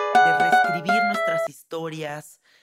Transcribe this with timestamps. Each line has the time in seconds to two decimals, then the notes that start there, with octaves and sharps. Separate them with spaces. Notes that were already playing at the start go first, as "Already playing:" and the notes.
Already playing: G#4 B4 D5
0.15 F#5
0.40 F#5
0.52 F#5
0.64 F5
0.89 F5
1.14 E5